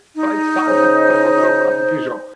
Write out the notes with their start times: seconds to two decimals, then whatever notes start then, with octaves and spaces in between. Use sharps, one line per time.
0.15 D#4
0.67 C#3 C5